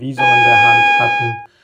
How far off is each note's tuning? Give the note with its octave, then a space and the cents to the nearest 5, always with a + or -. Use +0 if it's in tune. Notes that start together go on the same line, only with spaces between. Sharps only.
G#5 -25